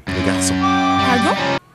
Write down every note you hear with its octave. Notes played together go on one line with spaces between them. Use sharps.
F#2
G5 D6
G3
F3 C#4 D#4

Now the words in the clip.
des garçons? Pardon?